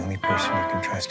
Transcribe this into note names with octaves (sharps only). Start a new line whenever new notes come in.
E4
G#3
D4
C4
E4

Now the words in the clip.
only person you can trust